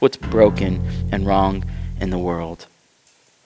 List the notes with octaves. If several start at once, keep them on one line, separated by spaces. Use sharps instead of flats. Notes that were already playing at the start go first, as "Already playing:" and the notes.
E1 F2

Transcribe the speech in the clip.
what's broken and wrong in the world.